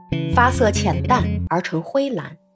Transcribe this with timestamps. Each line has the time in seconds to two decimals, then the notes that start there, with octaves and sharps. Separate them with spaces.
0.12 C#3 E3
0.33 F2
0.43 F3
0.55 F2
0.76 C#3 G#3
0.93 F3
0.97 C#3
1.04 F3
1.08 G3
1.19 F2
1.24 G#3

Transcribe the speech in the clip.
发色浅淡而成灰蓝，